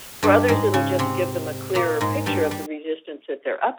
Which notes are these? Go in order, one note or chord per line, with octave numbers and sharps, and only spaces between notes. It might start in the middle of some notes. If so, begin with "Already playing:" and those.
G2 G3
G#2 G#3
C#3 C#4
C3 C4
A#2 A#3
G#2 G#3
G2 G3
G3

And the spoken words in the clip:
For others, it'll just give them a clearer picture of the resistance that they're up